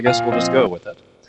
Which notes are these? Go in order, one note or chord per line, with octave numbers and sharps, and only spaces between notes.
A#2 F5
F3 C4 D#5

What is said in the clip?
guess we'll just go with it.